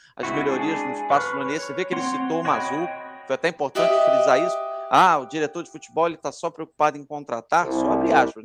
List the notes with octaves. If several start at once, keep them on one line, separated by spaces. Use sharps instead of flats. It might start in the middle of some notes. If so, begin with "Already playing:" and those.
G#3 C4 E4 F#4
D4 G#4
B4 C#6 F6 F#6
C#5
C4 C#5 F#5 C6
F#4 C#5 D#5 G5 B5
F#4 G4 D#5 E5
C2